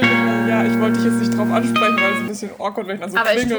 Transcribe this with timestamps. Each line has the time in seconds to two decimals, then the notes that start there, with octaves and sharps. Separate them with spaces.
0.02 A#2 G3 A#3 C#5
1.76 D#5
1.98 C#5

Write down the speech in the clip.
Und ich war so, ja, ich wollte dich jetzt nicht drauf ansprechen, weil es ein bisschen awkward, wenn ich dann so Aber ich klingel.